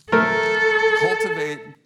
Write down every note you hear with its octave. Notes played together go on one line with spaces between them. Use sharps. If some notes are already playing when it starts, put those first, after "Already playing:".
A3 A4 A#4